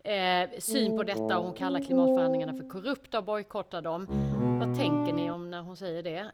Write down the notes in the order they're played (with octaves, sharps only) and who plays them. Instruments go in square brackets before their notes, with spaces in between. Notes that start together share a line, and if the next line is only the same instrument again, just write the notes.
[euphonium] A3
A2
C#4
C4
[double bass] C#2
B2
D4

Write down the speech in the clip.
syn på detta. Hon kallar klimatförhandlingarna för korrupta och bojkottar dem. Vad tänker ni om när hon säger det?